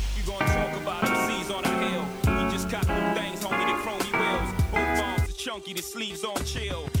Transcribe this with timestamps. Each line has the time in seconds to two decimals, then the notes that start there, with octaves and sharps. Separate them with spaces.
0.41 D#3 G#3 B3 D#4 G4
1.02 A3 C4 D#4 F#4 A#4
1.65 F#3 A3 C4
2.27 F#3 A3 C#4
2.89 F3 G#3 C#4 E4
3.51 A#3 D4 F4 G#4 C#5
4.14 F#3 B3 E4 G4 A#4
4.76 B3 E4 G#4